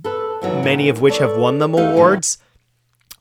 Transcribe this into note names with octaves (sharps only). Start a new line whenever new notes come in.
A4 B4
D#2 E3 F#3
A#2 D#3
A4 B4 C#5 D5
E2 A3 D#4 G4 F5
A2 D#3 E3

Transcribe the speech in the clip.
many of which have won them awards.